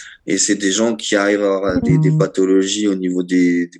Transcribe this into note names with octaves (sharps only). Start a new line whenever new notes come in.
C#4
C4
A#3
D#3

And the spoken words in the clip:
et c'est des gens qui arrivent à avoir des, des pathologies au niveau des des,